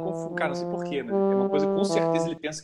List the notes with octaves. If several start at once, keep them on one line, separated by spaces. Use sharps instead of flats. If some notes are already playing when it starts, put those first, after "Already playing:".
Already playing: E3
F3
G3
G3
E3